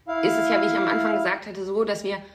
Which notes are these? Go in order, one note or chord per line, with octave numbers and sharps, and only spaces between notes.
E4 F5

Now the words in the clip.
ist es ja, wie ich am Anfang gesagt hatte, so, dass wir